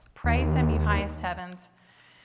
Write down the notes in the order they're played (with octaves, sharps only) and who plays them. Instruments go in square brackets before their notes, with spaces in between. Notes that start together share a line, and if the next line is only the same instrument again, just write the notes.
[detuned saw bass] D#2